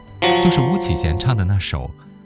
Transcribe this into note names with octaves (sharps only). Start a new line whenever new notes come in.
F3 F#3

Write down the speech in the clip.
就是巫启贤唱的那首